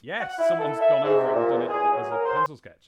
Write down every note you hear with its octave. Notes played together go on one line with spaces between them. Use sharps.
F#5
E4
A4
E5
G#2
C3
A#2
E2
G#4
F#3
A#4
C5